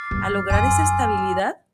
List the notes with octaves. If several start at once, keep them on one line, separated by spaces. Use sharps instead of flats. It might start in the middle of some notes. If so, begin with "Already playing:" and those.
Already playing: D6 F6 A6 C7
G2
F#2 G#5 C6 E6